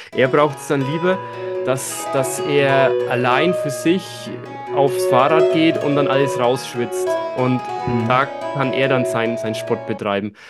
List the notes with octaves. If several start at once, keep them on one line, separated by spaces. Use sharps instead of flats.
E4
F#4
G#4
C#3 A#4
C#3
B4
C#3
A#2
F#3
A#2
E3 A#4
G#4
G#3 D#4
E4
C#3
F#4
F#3 G#4
B2
B4
B2
A#2 C#5
F#3
D#5
A#2
A#2
G#3
A#2
B2
C#4
B2
F#3 C#5
B3
D#5
F#3
E5
A#2 D#5
A#2 D#5
C#5
F#3
D#3 B4
D#3
G#4
A#3
C#4 F#4
D#3
E4
A#3
G#3 G#4
G#3
F#4
B3
A#2 E4
C#4 D#4
A#2 E4
F#3
F#3
A#2
G#3
A#2
C#4